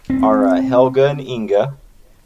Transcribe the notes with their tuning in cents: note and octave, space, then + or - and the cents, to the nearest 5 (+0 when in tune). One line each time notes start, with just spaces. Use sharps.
C4 +10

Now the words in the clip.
are uh, Helga and Inga